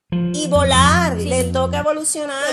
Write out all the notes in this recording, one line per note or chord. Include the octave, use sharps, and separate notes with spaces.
F3
F2
F2